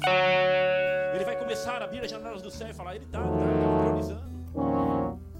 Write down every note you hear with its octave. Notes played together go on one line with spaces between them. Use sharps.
C#5 F#5
D#3 F3 F#3 A3
A#2 D#3 F3 F#3 C4 C#4